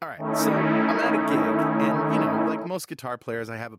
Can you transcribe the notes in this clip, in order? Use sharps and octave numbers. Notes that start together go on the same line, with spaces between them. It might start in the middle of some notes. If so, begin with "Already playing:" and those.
D#3 A3 C#4 D#4 E4